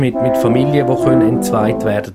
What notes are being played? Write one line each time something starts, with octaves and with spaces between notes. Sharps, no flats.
C4 E4
C2 B2 D4 F4
D2 C3 E3 C4 E4
G3 B3
A1 A2 E3 A3 C4